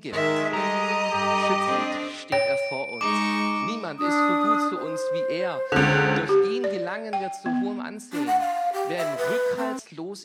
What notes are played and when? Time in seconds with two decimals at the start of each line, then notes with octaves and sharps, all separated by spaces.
0.13 D#3 G#3 E5
0.54 G3 G4 A4 D#5 A#5
1.12 G2 G4
1.67 C4 D4
2.32 C#5 G5 D7
3.01 G#3 D#4 C#6 D6
3.98 D4 D#6
4.76 C5
5.72 C#2 D3
6.29 G4
6.64 D5
7.13 G5
7.46 B3
8.12 D4
8.27 F#5
8.40 F5
8.73 G4
8.97 E5
9.18 B4
9.57 C4